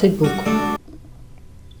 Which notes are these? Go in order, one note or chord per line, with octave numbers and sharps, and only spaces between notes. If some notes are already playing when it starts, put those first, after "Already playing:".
G3 F#4
A3 D4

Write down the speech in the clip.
dit boek.